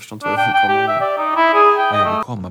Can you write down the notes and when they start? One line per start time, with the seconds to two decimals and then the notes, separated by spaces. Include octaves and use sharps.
0.24 D4
0.37 G5
0.54 G5
0.68 G4
0.88 E5
1.01 D5
1.18 D#4
1.36 E4
1.54 G#4
1.77 G5
1.93 D#5
2.05 A3